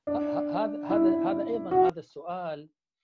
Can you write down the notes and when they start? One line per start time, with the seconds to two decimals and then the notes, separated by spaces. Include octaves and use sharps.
0.07 D4
0.90 E4
1.71 F#4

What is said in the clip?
هذا هذا هذا أيضا هذا السؤال